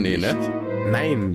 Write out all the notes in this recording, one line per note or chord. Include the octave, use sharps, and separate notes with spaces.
A2 A#3 D#4 E4 F#4 D#5
A2 G3 B4 C5